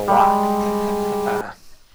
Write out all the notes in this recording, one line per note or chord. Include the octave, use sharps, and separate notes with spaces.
G3 G#3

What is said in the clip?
lot. Uh,